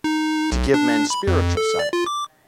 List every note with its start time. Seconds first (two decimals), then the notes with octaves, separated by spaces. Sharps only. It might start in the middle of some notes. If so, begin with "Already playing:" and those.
0.04 D#4
0.52 B1
0.74 D4
1.10 B5
1.27 F2
1.57 A4
1.79 D5
1.93 F4
2.06 D6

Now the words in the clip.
to give men spiritual sight.